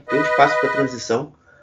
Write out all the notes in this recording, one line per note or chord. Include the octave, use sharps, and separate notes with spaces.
B4 D#5